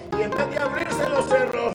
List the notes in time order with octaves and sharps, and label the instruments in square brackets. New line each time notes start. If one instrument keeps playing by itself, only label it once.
[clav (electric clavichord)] C#2 G#4
C5
C#2 A#4
C#2 C5
D#2 A#4
C5
D#2 A#4
G#4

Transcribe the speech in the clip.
y en vez de abrírselos se los